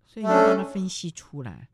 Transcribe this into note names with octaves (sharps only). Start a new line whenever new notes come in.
A3 C#4 D4 A4